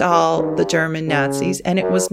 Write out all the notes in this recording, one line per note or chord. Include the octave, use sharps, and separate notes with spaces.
G2
G2 D#3
C#3
F#2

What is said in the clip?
all the German Nazis, and it was